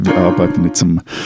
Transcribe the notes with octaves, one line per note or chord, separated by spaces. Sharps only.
D4 D#4 F4 C#5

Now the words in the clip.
Wir arbeiten jetzt am